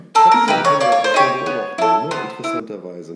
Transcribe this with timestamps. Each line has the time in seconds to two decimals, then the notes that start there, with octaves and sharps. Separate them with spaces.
0.15 A#3 A4
0.32 A#4
0.48 D#4 G4 B4
0.65 C#5
0.81 A#3 D5
0.92 C#5
1.04 C5
1.14 D#4 G4 C#5
1.46 B3
1.78 E4 A4
2.11 B3 C5
2.44 E4